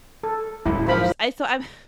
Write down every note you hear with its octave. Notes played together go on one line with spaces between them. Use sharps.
A4
D1 F#2 G#3 E4
D#3 F3 B5